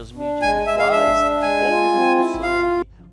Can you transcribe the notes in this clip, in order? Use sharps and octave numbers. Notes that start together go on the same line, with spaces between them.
D4
G#3 G#5
G#3 E5
F5
D4 E5
D4
G#3 G#5
F4
C4
E4
F4 F5